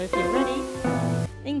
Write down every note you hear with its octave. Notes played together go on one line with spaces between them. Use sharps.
F4 C5
C4 F#4
A#2 E3 B3